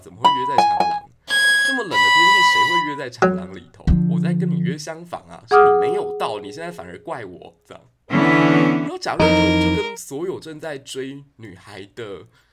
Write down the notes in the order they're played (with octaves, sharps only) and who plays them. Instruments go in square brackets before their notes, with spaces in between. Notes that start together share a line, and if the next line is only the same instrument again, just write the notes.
[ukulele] B5
G#5
G#5
[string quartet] G#6
B5
[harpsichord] F#3
[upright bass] D3 F3
[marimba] G#4 F#5 D6 D#6 F6
[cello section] D3 E3 B3 C#4
[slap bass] F2 E3 [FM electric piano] D#4 [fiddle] A#4